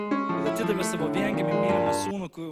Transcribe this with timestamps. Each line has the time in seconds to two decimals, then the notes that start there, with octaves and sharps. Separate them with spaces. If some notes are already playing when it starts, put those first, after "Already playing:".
Already playing: G#3
0.11 C#4
0.29 A2 F3
0.46 E4
0.63 F3
0.81 A3
0.98 A2 D3
1.16 C4
1.33 A#2 D#3
1.51 G#3
1.69 G2
1.86 G2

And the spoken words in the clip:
kad atidavė savo viengimį mylimą sūnų,